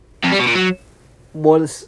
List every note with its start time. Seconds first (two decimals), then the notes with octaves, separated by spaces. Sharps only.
0.24 F2
0.32 G3
0.39 B2
0.47 A#2
0.55 F#3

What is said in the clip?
more